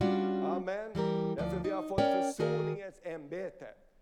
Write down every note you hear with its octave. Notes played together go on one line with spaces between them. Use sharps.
G3 C#4 D4 F4 F#4 D5
E3 G3 G4 A#4
D2 F3 D5
D#4
C#4 A#4 C#5 D5 G5
D#3 F#4 G#4 A#4 D5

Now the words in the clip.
Amen. Därför vi har fått försoningens ämbete.